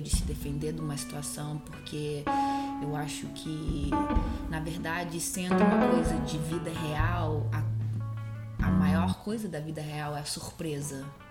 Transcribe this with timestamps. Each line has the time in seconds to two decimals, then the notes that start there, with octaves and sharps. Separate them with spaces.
0.13 B3
2.27 C#4
3.68 C#4
3.83 C#4
3.92 D4
4.09 B3
4.16 C#4
5.41 E3
5.51 F#3
5.60 G#3
5.71 A3
5.81 B3
6.05 C#4
6.29 E3
6.51 D3
6.75 B2
6.99 A2
8.59 G#2
8.65 F#2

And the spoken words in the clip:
de se defender de uma situação, porque eu acho que na verdade, sendo uma coisa de vida real, a a maior coisa da vida real é a surpresa.